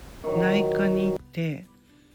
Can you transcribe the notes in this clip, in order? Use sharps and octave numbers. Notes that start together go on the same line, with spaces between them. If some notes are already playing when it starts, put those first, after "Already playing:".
D#3 F#3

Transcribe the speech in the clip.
内科に行って